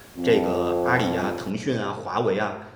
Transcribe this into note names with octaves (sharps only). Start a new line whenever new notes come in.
F2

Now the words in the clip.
这个阿里啊、腾讯啊、华为啊，